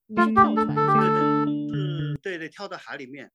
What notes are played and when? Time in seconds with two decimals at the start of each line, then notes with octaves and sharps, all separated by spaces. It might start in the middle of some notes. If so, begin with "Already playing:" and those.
0.17 A3 F4
0.36 G4
0.44 D4
0.57 A4
0.69 D3
0.76 A4
0.87 G4
0.95 A3 A4
1.21 D4
1.47 D4
1.73 D3
1.99 D3